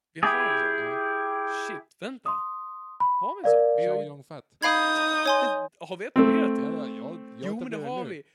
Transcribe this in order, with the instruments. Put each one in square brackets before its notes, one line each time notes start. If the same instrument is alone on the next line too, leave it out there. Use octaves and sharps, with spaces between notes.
[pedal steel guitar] E4 G4 G#4
[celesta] C6 D#6
B5
A#4 D5 F5
[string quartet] D#4 D#6 G6 [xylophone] F5 B5 G#6
[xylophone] C#5 G#5 C6
[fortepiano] A3 C4